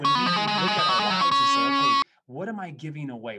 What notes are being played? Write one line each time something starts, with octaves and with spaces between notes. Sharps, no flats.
C#4
B3
F3
G#3
G#3
F#3
G#3
F3
F#3
G#3
F#3
C#4
C#4